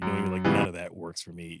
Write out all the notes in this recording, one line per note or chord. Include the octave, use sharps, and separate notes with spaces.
F#2
C#3 E3 G3 B3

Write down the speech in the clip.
You know what I mean? Like none of that works for me.